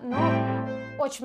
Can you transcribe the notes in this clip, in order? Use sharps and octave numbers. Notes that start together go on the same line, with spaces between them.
A2 G3 C4 G5
C5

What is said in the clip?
но очень